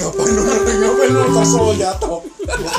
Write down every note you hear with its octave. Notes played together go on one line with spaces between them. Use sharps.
G4
A#2 E6
E3 C#4 B5
F#2 F4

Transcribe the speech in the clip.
ngapain, ono lagi ngapain motor sol jatuh.